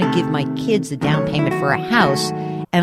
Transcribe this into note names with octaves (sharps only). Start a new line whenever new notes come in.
C3 D#3 A3 A4
E2 D#3 F#3 A3
C#5
E4
F#4
G#2 D#3 F#3 A3 F#4